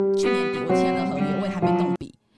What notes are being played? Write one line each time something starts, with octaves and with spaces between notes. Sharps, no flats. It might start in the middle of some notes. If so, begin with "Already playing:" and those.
Already playing: G3 G4
B3
F#3 C4 F#4
G3
F3 F#3 F4